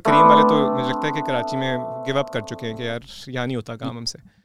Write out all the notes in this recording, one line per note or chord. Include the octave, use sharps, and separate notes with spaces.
A3 B3 C4 D4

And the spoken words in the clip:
क्रीम वाले तो मुझे लगता है कि कराची में गिव अप कर चुके हैं कि यार यहाँ नहीं होता काम हमसे।